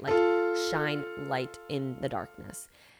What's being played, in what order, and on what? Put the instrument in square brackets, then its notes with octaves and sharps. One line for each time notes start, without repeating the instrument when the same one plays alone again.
[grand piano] F4 A4